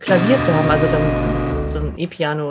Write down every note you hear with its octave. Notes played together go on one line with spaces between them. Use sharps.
B2 D3 D#5
E2
G#1
C#2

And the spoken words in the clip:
Klavier zu haben, also dann äh, so ein E-Piano